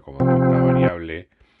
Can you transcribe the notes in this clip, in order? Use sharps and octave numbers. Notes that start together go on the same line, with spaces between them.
C3 F3 C4